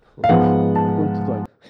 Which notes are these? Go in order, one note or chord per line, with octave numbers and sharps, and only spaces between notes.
F5
G#2 F3 G#3 B3 F#5
A5